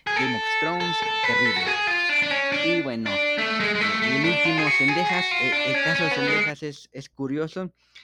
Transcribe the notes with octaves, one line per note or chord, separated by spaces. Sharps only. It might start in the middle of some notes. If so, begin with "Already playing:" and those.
G#4
A4
A4
A4
B4
A4
F#4
G#4
F4
D4
D4
C#4
D4
D4
A3
G#3
G#3
A3
A3
D4
F4
G#4
F#4
G#4
F#4
F4
D4
C#4
C#4
B3
G#3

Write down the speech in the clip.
Game of Thrones, terrible. Y bueno, eh, y el último, Sendejas. Eh, el caso de Sendejas es, es curioso.